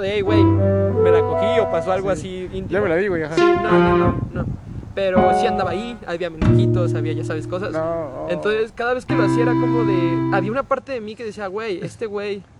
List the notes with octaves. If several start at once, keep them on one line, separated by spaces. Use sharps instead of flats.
G2 E4
G3 D5
B3 A4
E5
F4
F3
F#3 G#3 F#5
A#2 D#4
C3 E4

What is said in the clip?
de, hey, güey, me la cogí o pasó algo Sí. así íntimo. Ya me la di, güey, ajá. Sí, no, no, no, no. Pero sí andaba ahí, había mensajitos, había ya sabes cosas. No. Entonces, cada vez que lo hacía era como de. Había una parte de mí que decía, güey, este güey